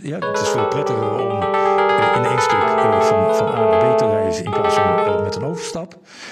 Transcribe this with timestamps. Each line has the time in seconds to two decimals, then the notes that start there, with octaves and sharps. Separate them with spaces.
0.22 G#3 B4 C#5
0.34 A4 B4
0.46 G#4 A#4
0.58 G4 A4
0.70 G3
0.86 G4
1.03 G#4
1.18 G3 G4
1.30 G#4
1.42 G4 A4
1.54 G4 A4
1.65 G#4
1.78 G#4 A#4
1.89 G#4
2.02 G#4 A#4
2.14 A4 B4
2.25 G#4 A#4
2.38 A4 B4
2.50 G#4 A#4
2.61 A3 G4 A4
2.78 G4
2.93 G#4
3.01 A4
3.08 G#4
3.29 B4
3.39 A#4
3.47 A4
3.57 A3 G#4
3.73 G#4
4.47 G#4
4.52 G#3 G4 A4
4.64 G4 A4
4.76 G4 A4
4.88 A#4
4.98 A4
5.08 G#4 A#4